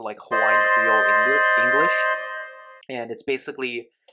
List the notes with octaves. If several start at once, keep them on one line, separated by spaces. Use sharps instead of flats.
C5 D5 D#5 C6